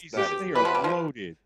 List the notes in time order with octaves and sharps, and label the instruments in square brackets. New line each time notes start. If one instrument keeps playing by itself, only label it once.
[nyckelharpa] G4
[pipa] E3 [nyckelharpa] B4
[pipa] F3
G3
F3